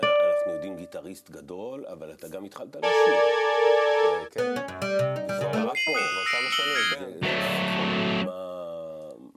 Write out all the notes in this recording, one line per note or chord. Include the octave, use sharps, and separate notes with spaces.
D5
A4 A#4 D5 G#5 G#6
B3
C#4
F#2
G3
C3
D#4
G3
C#3
A3
C7 D#7 F#7
D#6 F#6 C#7 E7
E6 A#6 C7 D7
E6 C#7 F#7 G7
F6 G#6 A#6 C#7 G7
F#3 A3